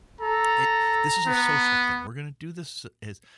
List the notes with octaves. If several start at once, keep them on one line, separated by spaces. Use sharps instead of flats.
A4 A#5
B3